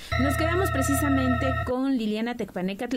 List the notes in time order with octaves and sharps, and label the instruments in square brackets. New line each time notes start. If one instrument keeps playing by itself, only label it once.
[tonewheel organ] E2 A#2 E5 F5 E6 A#6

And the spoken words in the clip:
nos quedamos precisamente con Liliana Tecpaneca.